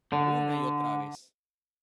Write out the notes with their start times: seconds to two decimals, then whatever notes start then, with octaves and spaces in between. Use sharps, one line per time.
0.12 D3